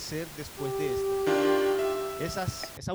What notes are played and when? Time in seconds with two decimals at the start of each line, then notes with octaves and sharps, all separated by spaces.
0.57 G4
1.26 D#3 D4 F4
1.79 E5